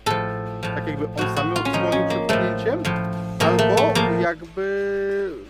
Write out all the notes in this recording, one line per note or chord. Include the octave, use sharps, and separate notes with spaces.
A2 F3 A4
A2 F3
A2 F3 F#4
F#4
F4
C#4
A2 F3 D#4
C#4
A#3
A2 F3 A3
A2 F3
A2 F3 A#3
A3
A3
A2 F3 A#3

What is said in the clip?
Tak jakby on sam ją odsłonił przed pchnięciem, albo jakby